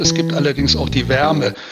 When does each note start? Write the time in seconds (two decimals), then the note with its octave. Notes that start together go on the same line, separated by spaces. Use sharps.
0.05 E3
0.59 D#2
0.90 A#1
1.22 G2